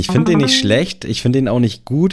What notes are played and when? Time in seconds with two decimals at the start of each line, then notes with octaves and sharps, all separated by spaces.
0.09 F#3
0.17 A#3
0.26 A3
0.34 G#3
0.43 C4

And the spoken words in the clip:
Ich finde den nicht schlecht, ich finde den auch nicht gut.